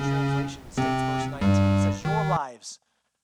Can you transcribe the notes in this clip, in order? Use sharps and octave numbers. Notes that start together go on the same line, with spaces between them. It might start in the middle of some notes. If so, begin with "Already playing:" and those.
Already playing: C#3 C#4
C3 C4
G2 G3
D#3